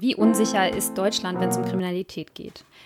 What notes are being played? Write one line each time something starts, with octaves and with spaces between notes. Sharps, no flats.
E3 A3 C4
B2 F#3 A#3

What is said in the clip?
wie unsicher ist Deutschland, wenn es um Kriminalität geht.